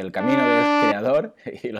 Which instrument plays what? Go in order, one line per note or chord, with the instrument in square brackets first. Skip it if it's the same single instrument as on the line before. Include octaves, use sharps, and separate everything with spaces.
[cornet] D4